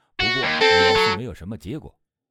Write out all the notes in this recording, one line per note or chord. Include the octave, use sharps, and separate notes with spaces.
F#4
D#2
C4 A4
F#3